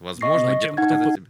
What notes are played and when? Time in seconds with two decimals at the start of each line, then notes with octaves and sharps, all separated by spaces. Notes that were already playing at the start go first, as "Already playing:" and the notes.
0.21 D#5 C#6 A#6 C7
0.77 D#4 F#5 G#6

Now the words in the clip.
Возможно, где-то тем, показать кто, себе.